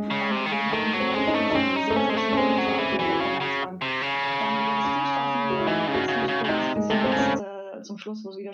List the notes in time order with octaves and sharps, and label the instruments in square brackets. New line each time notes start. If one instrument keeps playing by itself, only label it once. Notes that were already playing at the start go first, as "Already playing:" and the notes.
Already playing: [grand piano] G#3
[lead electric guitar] C#3
C3
D#3
C#3
[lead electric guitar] D#3 [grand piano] A3
[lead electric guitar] F#3
[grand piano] C4
[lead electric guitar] G#3 [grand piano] C#4
[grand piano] D#4
[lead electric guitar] A3
[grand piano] D#4
[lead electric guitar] C4 [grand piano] C#4
[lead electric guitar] D#4
[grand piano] A3
[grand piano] C4 [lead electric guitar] C#4
[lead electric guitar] G#3
A3
[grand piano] C#4
[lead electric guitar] G#3 [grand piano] C4
[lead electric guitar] F#3
[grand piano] G#4
[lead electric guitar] E3
[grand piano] F#4
[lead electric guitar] E3 [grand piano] E4
[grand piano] F#4
[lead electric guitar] C#3
C#3
C3
C#3
[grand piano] C#4
F#4
E4
[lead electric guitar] E3 [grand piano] D#4
[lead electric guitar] C#3
[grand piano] F#4
[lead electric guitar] C#3
[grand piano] F#4
[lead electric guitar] C#3
C#3
[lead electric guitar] C3 [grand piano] D#4
[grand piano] G#3
[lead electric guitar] C3 [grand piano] A3
[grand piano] C4
[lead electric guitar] C#3
[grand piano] C#4